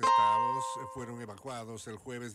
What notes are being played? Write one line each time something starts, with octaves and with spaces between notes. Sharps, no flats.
C5 A#5